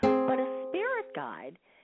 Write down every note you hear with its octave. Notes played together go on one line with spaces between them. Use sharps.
C4 G#4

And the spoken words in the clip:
But a spirit guide